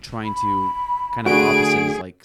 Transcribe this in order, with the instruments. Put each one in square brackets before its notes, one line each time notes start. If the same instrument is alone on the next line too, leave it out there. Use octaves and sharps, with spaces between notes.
[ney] B5
[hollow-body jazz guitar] D3 A3 F#4 [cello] G#4 [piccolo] D7